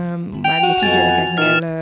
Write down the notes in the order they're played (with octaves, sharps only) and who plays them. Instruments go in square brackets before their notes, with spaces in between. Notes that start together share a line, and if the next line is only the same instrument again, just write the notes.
[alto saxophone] G5 [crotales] F7
[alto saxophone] F#4
[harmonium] F2 B2 G#5 [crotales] A6 F7
[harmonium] A#2 [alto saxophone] D#3 [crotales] F6 E7